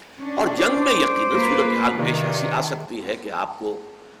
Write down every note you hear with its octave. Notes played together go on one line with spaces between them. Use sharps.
C#4 D4
C5 D6
A#3 F4 B4
G2 C3 D#3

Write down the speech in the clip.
اور جنگ میں یقیناً صورتحال پیش ایسی آ سکتی ہے کہ آپ کو